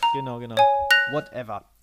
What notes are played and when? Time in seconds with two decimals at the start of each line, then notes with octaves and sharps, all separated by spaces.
0.03 A#5
0.57 C#5 G#5
0.91 F#6 A#6 F7